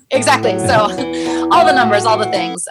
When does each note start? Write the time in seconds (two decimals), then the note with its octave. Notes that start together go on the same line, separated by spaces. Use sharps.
0.15 A2
0.43 F#3
0.70 E2
0.98 E3
1.26 E2
1.53 A2 F#4
1.80 A2
2.09 E3
2.36 E4